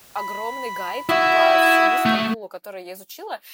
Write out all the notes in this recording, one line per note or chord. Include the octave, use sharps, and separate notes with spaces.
B5
E4 F#4 E5 D#6 E6
A3